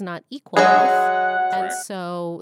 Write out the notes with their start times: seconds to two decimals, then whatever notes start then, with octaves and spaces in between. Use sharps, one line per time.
0.57 F#3 G#3 G#4 F#5